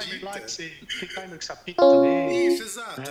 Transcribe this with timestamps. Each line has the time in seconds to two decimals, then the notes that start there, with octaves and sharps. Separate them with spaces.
1.78 C#4 F4